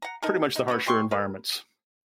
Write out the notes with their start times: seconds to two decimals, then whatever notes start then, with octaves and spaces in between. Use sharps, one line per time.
0.02 F#5 A#5
0.23 D#4 A4 A#4
0.56 D#4
0.68 D4 F#4 B4
0.86 B2 G4 C6 C#6
1.11 A#4 B4